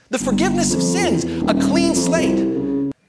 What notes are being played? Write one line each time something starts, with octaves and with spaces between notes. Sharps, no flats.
G1
F2
E2
D#1
F2
C2
C#3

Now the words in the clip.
The forgiveness of sins, a clean slate,